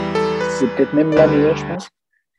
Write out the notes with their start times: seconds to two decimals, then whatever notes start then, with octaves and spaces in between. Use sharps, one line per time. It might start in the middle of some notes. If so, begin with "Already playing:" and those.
Already playing: E2 E3 G3
0.15 A4
0.41 B4
1.12 D5
1.16 D2 D3 G3 B4